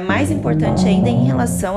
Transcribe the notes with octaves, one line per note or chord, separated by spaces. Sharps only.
G2
G#1
D#3
F1
F#3
A#2
C3
F2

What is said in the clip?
mais importante ainda em relação